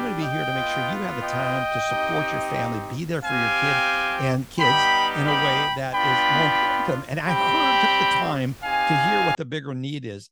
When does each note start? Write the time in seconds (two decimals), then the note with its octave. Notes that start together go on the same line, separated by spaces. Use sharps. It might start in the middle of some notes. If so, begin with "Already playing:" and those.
Already playing: G3 D4 G4
0.21 D#5 G5
0.55 B3 F4
1.22 D#5 G5
1.90 C4 D#4 G4
3.24 C4 G4 F5 G#5
4.59 G3 B3 D#4 G4 G5 B5
5.26 G5 B5
5.94 B3 D4 F4 G5 B5
7.28 G3 C4 G4 G5 B5
8.63 C4 D#4 G4 F5 G#5